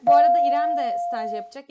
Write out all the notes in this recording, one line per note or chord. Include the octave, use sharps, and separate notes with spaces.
F5